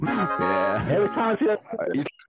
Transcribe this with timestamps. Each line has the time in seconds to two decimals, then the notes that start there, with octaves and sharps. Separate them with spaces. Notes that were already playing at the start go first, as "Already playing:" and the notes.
0.06 C#4 F5 G#5
0.11 G#4
0.18 D#5 F#5
0.29 C5 D#5
0.41 A#4 C#5
0.98 C#4 G#4